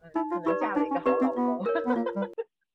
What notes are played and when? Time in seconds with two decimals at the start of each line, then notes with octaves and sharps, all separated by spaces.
0.16 D#4 E4
0.31 F4
0.46 E4 G4 B4 D5
0.61 D#4
0.76 D4 D#4
0.91 C#4
1.06 C4 G4 B4 D5
1.21 C4
1.36 B3 F4
1.66 A#4 C#5
1.86 B3
1.96 A#3 F4
2.16 G3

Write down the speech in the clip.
嗯，可能嫁了一个好老公。